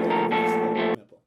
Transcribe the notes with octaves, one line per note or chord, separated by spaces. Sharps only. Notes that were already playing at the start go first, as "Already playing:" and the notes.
Already playing: A#2 F3 A3
A#4
A#2 F3 A3 A4
A#2 F3 A3